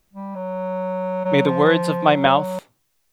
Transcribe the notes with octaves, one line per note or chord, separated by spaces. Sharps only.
G3
F#3
F#3
F3
F#3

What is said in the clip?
may the words of my mouth